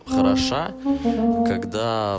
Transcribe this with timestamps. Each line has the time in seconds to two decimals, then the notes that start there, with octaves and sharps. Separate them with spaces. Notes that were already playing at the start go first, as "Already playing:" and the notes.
0.09 C4
0.85 C#4
1.04 A#3
1.17 A3
1.24 A#3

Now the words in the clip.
хороша, когда